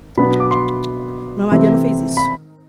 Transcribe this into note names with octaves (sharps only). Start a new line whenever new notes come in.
B2 F#3 B3 D4 B5
D6
C6
C3 E3 A3 C4 E4
B5